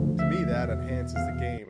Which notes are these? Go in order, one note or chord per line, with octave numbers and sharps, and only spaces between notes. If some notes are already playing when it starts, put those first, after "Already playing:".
Already playing: D2 D3 F3
E5
E2 B2
E2 B2 F5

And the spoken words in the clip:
to me, that enhances the game.